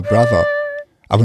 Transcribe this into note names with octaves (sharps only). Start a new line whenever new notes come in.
D5